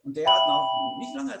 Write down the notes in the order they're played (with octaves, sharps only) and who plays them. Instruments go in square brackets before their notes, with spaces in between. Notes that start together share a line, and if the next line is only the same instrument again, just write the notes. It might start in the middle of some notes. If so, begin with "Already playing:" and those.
[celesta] E5 G5 B5 F#7